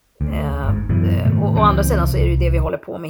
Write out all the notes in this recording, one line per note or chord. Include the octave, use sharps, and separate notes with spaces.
D2
G1 G#2
F#2 B2 E3
G#2 B2 D#3 A3
C#2 E3 F#3 C4
C2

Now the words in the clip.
Eh, eh, och å andra sidan så är det ju det vi håller på med